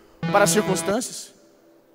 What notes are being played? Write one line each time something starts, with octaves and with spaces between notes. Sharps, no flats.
E3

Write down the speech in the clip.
para as circunstâncias,